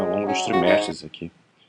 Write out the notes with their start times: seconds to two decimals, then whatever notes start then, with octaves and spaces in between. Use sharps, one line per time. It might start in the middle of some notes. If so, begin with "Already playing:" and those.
Already playing: G#3
0.27 F#3 C#4
0.47 C#3
0.53 F#4
0.65 G#2 D#4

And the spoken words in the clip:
Ao longo dos trimestres aqui.